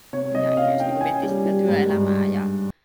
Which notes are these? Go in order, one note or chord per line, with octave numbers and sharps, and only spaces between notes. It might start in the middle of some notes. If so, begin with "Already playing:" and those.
C3 C#5
C3 D#5
C#4 F5
C#4 G5
C#4 G#5
G3
G3
G#2
G2